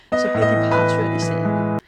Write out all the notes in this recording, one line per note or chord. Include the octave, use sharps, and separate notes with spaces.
B3 D#5
A2
D#5
E3
B4
E3
E3
E3
G#3